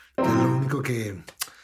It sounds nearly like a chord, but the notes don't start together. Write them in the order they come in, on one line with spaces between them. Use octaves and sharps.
C4 F#3 A2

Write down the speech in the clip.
que es lo único que,